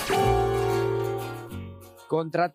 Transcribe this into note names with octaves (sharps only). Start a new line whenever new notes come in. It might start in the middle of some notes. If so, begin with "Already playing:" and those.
G4 A4 F#5 G5